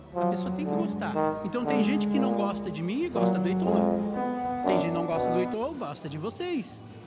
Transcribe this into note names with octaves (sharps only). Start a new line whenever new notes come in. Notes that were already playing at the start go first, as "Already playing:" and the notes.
F3 F#3
D3 G#3
D#3
D3 G#3
A#2
A#2 F#3
F2 G#3
B3
F#2 D4
B2 B3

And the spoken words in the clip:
A pessoa tem que gostar. Então tem gente que não gosta de mim e gosta do Heitor. Tem gente que não gosta do Heitor, gosta de vocês.